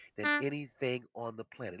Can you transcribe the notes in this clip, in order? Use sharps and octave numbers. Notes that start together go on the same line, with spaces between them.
D4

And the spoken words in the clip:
than anything on the planet.